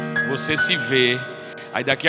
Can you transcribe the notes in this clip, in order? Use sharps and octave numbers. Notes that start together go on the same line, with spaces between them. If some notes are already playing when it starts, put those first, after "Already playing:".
Already playing: D#3 F#3 A#3
G#6
F#6